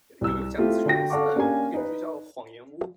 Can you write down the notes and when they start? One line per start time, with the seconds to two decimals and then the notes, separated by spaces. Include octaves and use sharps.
0.21 C2 E6
0.58 A3 C4 E4 F4 G4
0.86 D3 F#4 G5 A#6
1.10 A4 D5 F5 F#5 C#6 D6
1.35 A#3 C#4 D4 G4 F5 G#5
1.74 D#4 B4